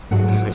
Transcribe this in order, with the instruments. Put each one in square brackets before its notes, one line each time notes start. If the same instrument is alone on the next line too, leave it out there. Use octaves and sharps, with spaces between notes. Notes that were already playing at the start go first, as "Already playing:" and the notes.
[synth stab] G#2 F#3 A3 F#5